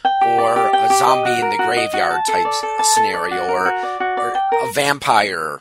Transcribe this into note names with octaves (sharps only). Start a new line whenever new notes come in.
G5
G4
D5
G4
G5
G4
D#5
F#4
A#4
F#4
D#5
F#4
A5
A4
D5
A4
A5
A4
D5
F#4
A#4
F#4
D5
F#4
D5
G5
A#4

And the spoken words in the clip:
or a zombie in the graveyard type scenario or or a vampire